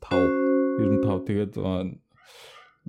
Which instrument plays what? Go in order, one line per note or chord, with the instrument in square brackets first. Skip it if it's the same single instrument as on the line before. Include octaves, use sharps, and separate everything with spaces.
[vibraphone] C#4 F#4 C5